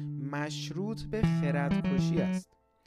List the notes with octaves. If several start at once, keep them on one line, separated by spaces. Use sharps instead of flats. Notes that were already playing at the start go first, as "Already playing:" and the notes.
Already playing: D3
E3
G3
F#3
E3
F#3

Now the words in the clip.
مشروط به خردکشی است.